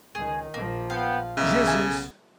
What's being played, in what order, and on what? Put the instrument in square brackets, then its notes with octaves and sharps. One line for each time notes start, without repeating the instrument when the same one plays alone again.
[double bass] C#2 D#3 [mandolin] G#4
[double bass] A#1 F3 [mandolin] A#3
[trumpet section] B3 G5 [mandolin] F5
[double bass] B1 B3 [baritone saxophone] C#3 [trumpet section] G#3 A#3 E5
[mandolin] A4 G#5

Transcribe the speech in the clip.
Jesus